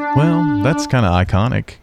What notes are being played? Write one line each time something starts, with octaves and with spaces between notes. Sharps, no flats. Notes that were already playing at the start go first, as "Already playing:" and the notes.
Already playing: D4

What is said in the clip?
Well, that's kind of iconic.